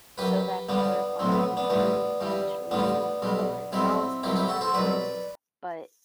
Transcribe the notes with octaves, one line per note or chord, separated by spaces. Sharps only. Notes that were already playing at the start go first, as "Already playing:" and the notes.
F#2 F#3 G4 B4
G2 D3 G3 B3 D4
B1 A2 F#3 C4
B3
B3 D4
A1 G2 E3 B3 D4
G2 E3 G3
A1 G2 D3 G3 B3 D4
B1 B2 G3
B1 B2 G3 C4 E4
C2 B2 F#3 E4 G4
E4 G4
F#4 A4
A4 C5
C2 B2 F#3 B4 D5